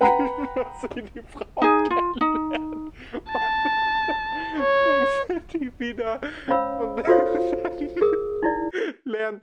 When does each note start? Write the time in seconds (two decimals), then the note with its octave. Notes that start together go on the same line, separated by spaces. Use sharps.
0.01 B4 F#5 G5 A#5 B5
1.62 D#4 G#4
1.90 F4
2.21 D#4
3.30 A5
4.60 C#5
6.48 C#4 C5 C#5 F5 B5 E6
7.07 F4 F#4 A4 C5 C#5 F5
8.01 G#4 A#4 D#6
8.42 D#4 E4 D5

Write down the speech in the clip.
Typen, dass sie die Frau kennenlernt. Und dann wechselt die wieder und dann lernt